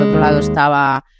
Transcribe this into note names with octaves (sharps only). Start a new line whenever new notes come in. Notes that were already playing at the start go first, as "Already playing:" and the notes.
Already playing: C#3 G#3
D#2